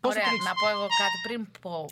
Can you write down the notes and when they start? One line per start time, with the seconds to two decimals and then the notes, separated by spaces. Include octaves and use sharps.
0.24 C6
0.57 C6
0.91 A#5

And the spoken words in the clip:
Πώς θα Ωραία, τη ρίξεις; να πω εγώ κάτι πριν πω.